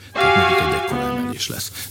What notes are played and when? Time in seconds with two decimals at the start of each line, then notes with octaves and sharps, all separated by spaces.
0.16 F#4 G4 F5 G#5
0.91 B3